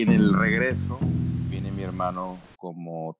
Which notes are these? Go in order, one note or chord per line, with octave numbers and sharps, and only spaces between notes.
B1 E2 D#3 F#3
F#1
F#1 B1 E2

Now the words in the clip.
en el regreso viene mi hermano como